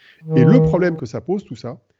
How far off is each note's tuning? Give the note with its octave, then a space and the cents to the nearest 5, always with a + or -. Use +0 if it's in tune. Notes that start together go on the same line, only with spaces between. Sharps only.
D#3 +30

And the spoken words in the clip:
Et le problème que ça pose, tout ça,